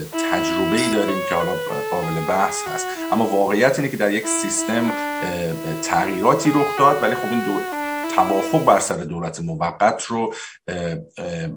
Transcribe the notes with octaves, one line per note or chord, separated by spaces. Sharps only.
E4
C#5
B4
A4
G#4
F#4
E4
E4
E4
D4
E4
G#4
F#4
D4
E4